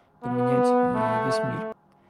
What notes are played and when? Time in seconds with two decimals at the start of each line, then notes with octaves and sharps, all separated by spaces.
0.23 B3
0.94 A3
1.30 A3